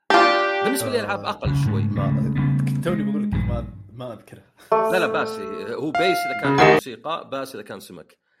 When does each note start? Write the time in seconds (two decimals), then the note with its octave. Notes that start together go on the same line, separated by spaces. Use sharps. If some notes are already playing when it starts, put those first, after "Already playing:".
0.10 D4 F4 G4
1.45 D2 C#3
1.65 G#2 C#3 G#3 A3
1.96 D2 C#3 G#3 A3
2.35 C#3 G3 A3 B3
2.89 G#3
3.32 A#1 G2 D#3
4.72 A3
5.95 F5
6.44 C#3
6.58 D2 D#3 G4 A#4 D#5 F#5